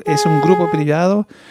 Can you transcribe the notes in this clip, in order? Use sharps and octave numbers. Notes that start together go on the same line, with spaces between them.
G#4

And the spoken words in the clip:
es un grupo privado,